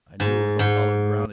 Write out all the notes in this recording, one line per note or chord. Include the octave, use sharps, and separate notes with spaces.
G#2
G#2